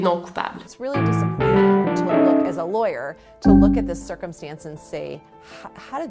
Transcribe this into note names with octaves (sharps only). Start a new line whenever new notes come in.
A2 E3 F#4 G#5 D6
C2 C3 G3 A4 F6
G3 F#5 B5
F3 D4
C#4 D#4 G#4 A4 D#5 E5
G1 G3 C#4 G5